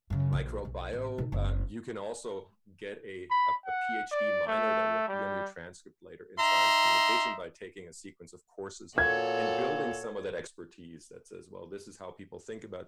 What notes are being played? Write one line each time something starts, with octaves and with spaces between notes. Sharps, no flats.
F#2 C#3
A#1
B1
A1
B2 D#4
F#1 C4
B5
F#5
D5
A3
G3
D#4 E5 A#5 C6
A#2 F#4 A4 C#5 G#6